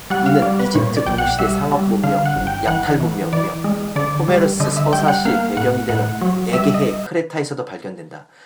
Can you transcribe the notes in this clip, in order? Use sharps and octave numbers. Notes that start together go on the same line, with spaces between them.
G3 F#5
F5
G3 D5
B4
A#2 C#5
D5
B1 G5
F#5
G3 E5
G3
D3 F5
F#5
G1
G5
E3 F#5
E3
E3 D5
G#3
D3 D5
G3
D3 D#5
E5
G3 G5
F#5
A#3 F5
A2 F#5
A2 F#5
F#3
G3 E5
D#5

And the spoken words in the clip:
이는 이집트 동시대 상업 문명, 약탈 문명이며 호메르스 서사시의 배경이 되는 에게해 크레타에서도 발견된다.